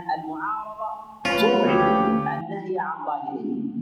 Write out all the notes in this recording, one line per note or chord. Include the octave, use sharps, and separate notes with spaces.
C#4 F4 B4
D2 G4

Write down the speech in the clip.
المعارضة تضعف النهي عن ظاهره.